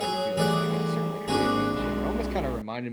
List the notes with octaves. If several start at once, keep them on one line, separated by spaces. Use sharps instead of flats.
F#3 G#4
E3 G3 A3 G#4 D5 F#5
G#1 A#3 C4 D4 F#4 G#4
B1 G#3